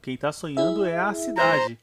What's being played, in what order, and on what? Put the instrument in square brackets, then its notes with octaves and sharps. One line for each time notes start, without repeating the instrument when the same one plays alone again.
[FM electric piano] E4 G#4 E5
[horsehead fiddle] C5 A#5